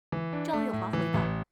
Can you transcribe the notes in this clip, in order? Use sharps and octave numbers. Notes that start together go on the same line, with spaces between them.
E3
D4
A3
A2
E3
A1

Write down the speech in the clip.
赵月华回道